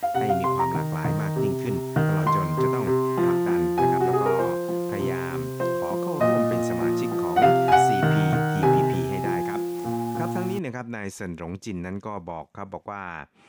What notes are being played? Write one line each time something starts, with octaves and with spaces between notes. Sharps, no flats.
F5
C3 F#5
F5
C3 C6
A#5
D#3
D#3
C3
C3
D#3
D#3 C6
C3
C3
F3
F3
C3 G#5
F#4
C3
G#4
A#4
F3 C5
F3
C3
C3
F3 C5
F3
A#2 D#5
A#2
F3
F3
F#5
C3 F5
G#5
C3 F#5
D#3
D#3
C3 G#5
C3
F3
F3
A#2
A#2